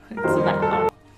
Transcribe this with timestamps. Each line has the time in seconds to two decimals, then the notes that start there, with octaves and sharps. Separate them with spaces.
0.17 A#4
0.24 F2 D#3 G3 C5
0.44 A#4
0.62 A4
0.73 A4